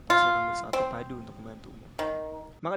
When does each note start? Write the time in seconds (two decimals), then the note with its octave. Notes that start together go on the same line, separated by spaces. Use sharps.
0.10 F4
0.73 C4
1.99 D#3